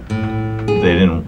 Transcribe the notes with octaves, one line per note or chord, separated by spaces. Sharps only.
A2
G#4